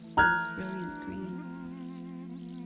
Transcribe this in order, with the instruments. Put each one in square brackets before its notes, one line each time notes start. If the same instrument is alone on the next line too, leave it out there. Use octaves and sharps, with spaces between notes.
[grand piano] A#5 F6 F#6 G#6